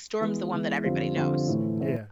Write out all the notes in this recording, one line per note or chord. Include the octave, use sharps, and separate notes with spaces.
E3 G#3 B3
E3 G#3 B3
F2 D3 G3 C4 F4
F2 D3 G3 C4 F4
A2 E3 A3 C4
A2 E3 A3 C4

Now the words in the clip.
storm's the one that everybody knows yeah.